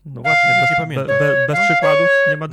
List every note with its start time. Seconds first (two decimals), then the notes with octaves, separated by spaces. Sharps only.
0.24 F5
1.08 C#5
1.52 F5
1.82 C#5